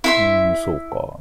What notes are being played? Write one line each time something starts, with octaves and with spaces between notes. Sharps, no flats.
E4 E5 C6